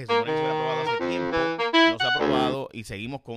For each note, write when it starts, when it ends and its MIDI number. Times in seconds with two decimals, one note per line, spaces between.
0.09 0.20 58
0.27 0.87 51
0.87 0.97 70
1.00 1.31 41
1.33 1.54 52
1.59 1.68 58
1.73 1.90 64
2.00 2.20 78
2.20 2.52 38